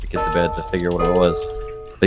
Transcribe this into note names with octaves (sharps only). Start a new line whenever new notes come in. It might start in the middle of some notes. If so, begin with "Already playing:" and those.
A#4 D#5 A5
A4 D#5 F#5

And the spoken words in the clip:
the kids to bed to figure out what it was. But